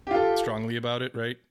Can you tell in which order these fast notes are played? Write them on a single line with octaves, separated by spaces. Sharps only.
G4 F4 A4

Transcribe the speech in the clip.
strongly about it, right?